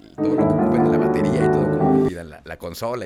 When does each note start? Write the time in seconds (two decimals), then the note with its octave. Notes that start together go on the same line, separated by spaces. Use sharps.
0.18 D3 D#4
0.38 D#2 E4
0.58 D#2 F4
0.78 D3 F4
0.99 D3 F#4
1.19 D#2
1.40 D3 F#4
1.60 D3
1.80 G#1 G4